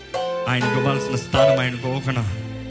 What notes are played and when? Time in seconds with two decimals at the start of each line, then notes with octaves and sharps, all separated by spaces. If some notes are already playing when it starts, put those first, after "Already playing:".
0.14 C5 F#5
0.61 G#3 A4 B4
1.34 B4 C#5 D#5 E5